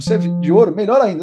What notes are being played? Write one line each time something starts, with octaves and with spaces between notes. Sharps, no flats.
F3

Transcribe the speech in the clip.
Se é de ouro, melhor ainda.